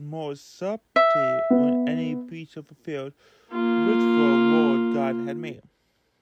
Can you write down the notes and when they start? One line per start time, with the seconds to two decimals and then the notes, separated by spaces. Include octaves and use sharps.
0.96 E5
1.50 B3
3.51 A#3 F4